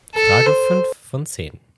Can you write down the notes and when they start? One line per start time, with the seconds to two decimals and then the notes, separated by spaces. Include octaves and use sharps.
0.15 A4
0.46 C5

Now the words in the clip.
Frage 5 von 10.